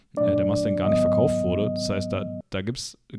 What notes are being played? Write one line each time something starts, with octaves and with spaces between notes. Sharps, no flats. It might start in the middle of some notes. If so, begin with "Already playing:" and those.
A#2 F#3 A3 D4 D5
G#2 D#3 F#3 B3 D#5